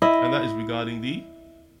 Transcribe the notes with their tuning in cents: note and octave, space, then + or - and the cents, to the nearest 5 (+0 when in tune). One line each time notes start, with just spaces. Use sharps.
E4 +0 D#5 +0